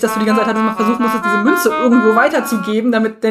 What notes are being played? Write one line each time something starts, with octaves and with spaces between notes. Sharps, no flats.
A3
C4
A3
F#3
A3
F4
F4
D#4
F4
C#4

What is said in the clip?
dass du die ganze Zeit hattest, mal versuchen musstest, diese Münze irgendwo weiterzugeben, damit der